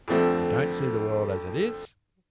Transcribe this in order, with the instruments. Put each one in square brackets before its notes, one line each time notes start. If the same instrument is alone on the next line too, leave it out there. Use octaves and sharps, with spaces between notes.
[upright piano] F2 D3 F3 A3 C4